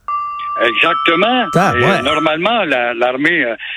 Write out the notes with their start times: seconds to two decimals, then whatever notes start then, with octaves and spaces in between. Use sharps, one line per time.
0.08 D6
0.86 E6
2.09 E6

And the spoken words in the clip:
Exactement. Ah, ouais. Normalement, la- l'armée euh,